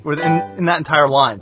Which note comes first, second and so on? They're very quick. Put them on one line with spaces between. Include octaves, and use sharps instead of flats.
B4 D5 G5